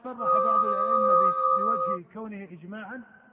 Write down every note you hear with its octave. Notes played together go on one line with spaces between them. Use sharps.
C5 D6 D#6